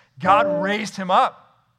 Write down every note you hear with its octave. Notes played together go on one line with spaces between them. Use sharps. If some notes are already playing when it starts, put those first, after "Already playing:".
G2 D5